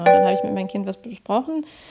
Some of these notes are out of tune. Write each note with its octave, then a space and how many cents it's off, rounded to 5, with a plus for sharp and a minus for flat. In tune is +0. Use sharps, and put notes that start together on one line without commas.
B4 +0 D5 -5 G5 +0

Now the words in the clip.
Und dann habe ich mit meinem Kind was besprochen.